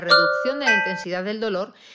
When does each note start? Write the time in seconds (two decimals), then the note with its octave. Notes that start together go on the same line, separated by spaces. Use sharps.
0.09 C5 D5 D6 F6 F#6
0.66 A5 G6 B6 D#7 F#7